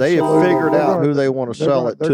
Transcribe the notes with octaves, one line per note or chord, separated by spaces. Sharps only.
D#4 G4 E5 G5 A#5 B5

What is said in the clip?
They have figured They're out gonna- who they want to sell gonna- it to.